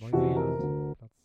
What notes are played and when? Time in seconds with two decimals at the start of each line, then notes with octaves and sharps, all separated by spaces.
0.12 F2 C3 E3 F#4
0.37 A#4
0.59 D2 D3